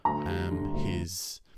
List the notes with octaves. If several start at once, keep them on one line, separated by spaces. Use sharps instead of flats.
D2 A#5
G3
D3
D2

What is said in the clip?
Um, his